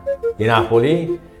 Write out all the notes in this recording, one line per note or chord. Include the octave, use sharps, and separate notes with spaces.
C#5
A#4
A4
F4
F4
F4
F4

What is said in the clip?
di Napoli,